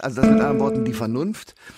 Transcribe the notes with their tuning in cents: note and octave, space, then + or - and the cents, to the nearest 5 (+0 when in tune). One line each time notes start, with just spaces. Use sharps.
A3 +5